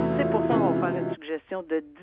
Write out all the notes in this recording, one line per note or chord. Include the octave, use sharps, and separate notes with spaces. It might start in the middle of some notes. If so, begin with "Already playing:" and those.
Already playing: E2 C3 E3 A3 C#4 E4 F#4
F4
F4
E4
C3 E3 G#3 C#4 F4
F#4